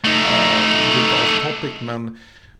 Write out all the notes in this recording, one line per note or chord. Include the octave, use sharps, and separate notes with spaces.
A3 D#4